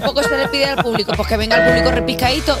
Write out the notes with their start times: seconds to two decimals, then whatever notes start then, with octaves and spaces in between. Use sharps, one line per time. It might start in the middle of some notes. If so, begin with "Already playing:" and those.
0.21 A#4
1.51 C#2 E3 B4 D#5 E5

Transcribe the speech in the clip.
poco se le pide al público. Pues que venga el público repiscadito.